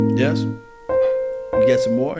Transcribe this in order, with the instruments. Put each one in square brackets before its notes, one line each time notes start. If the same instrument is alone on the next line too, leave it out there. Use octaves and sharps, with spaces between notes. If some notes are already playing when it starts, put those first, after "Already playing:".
Already playing: [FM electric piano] A2 A3 C4 D#4 [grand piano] A#4
[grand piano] C5
C5